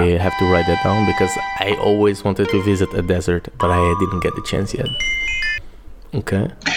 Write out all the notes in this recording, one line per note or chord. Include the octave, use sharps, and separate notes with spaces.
G5 B5
A#4 C6
B5 C#6 D6 G#6
F#7
C7
D#7
A6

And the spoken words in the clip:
I Yeah. have to write that down because I always wanted to visit a desert, but I didn't get the chance yet. Okay.